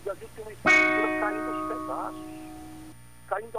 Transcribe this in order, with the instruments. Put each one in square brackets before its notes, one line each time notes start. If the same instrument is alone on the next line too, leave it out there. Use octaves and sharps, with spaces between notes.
[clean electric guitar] D#4 F#4